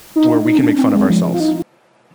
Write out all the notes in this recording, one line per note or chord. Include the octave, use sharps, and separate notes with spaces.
D#4
D4
D#4
C4
D4
C4
G#3
F3
F3
F4
D#4